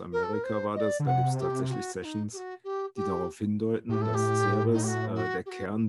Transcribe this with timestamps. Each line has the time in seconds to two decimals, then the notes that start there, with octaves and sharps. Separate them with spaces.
0.12 A#4
0.23 A4
0.33 A#4
0.44 C5
0.75 D#5
0.80 D5
1.00 D3
1.06 C3 F#5
1.38 G4
1.69 F#4
2.01 F#4
2.04 D#4
2.32 G4
2.37 F#4
2.64 G4
2.95 G4
3.89 A2 G4
4.01 A4
4.14 G4
4.72 D#4
4.83 G4
4.87 F#4
5.15 F#4
5.46 G4
5.49 F#4